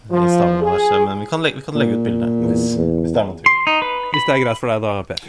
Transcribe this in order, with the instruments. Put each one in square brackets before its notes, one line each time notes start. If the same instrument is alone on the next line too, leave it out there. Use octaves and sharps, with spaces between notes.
[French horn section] F3
G#4
[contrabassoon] A#2
[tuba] E2
E2
[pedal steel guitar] C6
D#4
B4
B5